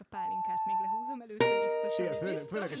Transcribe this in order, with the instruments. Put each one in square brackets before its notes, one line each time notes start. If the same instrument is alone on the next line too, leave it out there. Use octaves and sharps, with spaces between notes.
[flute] A5
[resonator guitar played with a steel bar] A#4 [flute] D#5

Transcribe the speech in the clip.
a pálinkát még lehúzom előtte, biztos, Igen, főleg, biztos. főleg